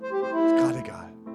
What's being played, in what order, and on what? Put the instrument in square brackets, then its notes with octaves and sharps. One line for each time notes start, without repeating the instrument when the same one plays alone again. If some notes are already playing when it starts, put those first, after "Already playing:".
[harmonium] C5
G4
C5
E4